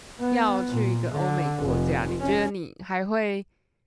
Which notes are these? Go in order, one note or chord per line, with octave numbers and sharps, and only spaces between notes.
B3
A#2
D3
F1
C#4